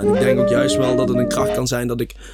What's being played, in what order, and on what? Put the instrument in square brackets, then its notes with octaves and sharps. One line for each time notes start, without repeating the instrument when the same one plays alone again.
[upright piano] G3 [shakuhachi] G#4
[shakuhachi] C5
[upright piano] G#4
[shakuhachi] C5
[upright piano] G3 [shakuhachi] D5
[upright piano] D4
[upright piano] G#4 [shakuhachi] D#5
[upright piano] F4
G3
[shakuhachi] D#5
[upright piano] A#3
[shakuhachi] D5
[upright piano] G#4 [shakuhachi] D#5